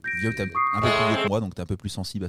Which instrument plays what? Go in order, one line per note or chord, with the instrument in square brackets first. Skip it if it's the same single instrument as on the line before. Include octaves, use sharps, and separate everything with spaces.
[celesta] G6 A#6 D7
C#6 D#6 C7
[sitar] A2 G#3 A3
C4